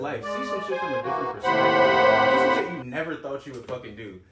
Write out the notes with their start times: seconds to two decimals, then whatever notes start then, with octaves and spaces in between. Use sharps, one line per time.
0.23 G#3 D5
0.71 C5 G#5
1.04 E3 A#3 F#4
1.44 D#2 A2 C3 C5 F#5 B5